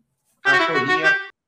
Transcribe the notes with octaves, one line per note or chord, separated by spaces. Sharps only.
G4
F#4
E4
F#4
F#4
G4